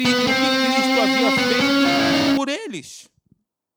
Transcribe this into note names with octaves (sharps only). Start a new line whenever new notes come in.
B3
C4
B3
C#4
F4
E4
D#4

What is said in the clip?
e o que Cristo havia feito por eles.